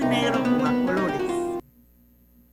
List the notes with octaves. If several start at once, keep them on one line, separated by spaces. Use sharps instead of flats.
C3 D#3 G3 D#4
D4
C#4
C4
B3
C4
B3
C#4
D#4
G4
F#4
F4